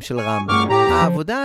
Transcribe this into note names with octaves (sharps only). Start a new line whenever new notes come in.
G#5 C#6
G2 A3 C#6 D6 F6
A2 G4 A#5
E2
F3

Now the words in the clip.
של רם. העבודה